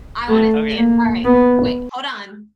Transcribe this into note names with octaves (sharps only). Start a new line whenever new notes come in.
A3
A#3
B3